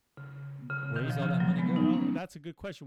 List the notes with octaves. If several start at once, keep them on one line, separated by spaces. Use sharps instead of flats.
C#3
C#3
C#3
B2 D#3
C#3 F3
C#3 F3
F#3 A#3
G#3 B3
B3 D#4
A#3 C#4